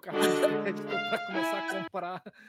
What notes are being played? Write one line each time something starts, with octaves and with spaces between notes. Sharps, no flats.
D3 G3 D4 F#4 A4 D#5
D3 G#3
F5
E4 G#5